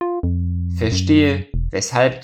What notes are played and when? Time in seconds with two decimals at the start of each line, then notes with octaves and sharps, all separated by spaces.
0.01 F4
0.23 F2
0.92 F#2
1.54 E1